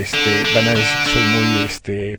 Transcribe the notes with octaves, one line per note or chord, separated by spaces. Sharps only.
D3
D3
D3
D3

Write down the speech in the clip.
este, van a decir que soy muy este,